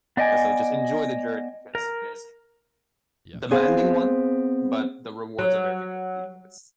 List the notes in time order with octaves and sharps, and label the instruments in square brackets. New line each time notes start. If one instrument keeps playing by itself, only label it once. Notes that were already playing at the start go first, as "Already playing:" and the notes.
[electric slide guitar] B3 D5 D#5 G5 G#5
A#4
[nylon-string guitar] B3 C4 G#4 C5 F5
[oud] F#3